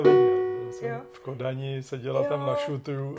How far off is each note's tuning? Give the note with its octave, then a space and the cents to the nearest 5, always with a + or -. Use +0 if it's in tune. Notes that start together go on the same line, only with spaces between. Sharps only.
F#4 +0 B4 -35